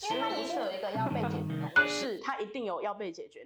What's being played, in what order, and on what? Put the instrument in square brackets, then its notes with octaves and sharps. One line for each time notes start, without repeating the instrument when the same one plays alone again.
[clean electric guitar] E4 C5
B1 C3
G2 D#3
C2 D#3
[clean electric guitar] D4 G#4 D5 [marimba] F#6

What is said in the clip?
因为他一定有一个要被解决的问题， 是他一定有要被解决。